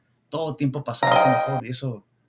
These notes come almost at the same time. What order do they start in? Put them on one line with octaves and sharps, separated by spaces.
A#5 F5 D#5 G5